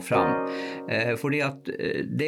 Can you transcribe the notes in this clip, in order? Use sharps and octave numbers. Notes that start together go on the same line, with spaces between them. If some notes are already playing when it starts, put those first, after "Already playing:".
C#4 F#4 A#4 C5 D5 D#5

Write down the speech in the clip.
fram. Fordi at Det